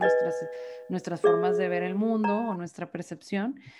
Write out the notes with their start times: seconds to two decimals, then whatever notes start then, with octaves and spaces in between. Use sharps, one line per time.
0.01 B4 D5 D#5 G#5
1.24 G#4 D5 E5
2.24 D5 A#5